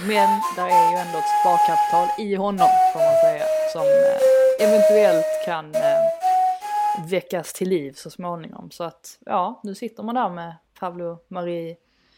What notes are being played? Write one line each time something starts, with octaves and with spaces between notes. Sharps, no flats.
A5
C6
A5
G#5
F#5
E5
D#5
C#5
C5
D#5
D#5
E5
F#5
G#5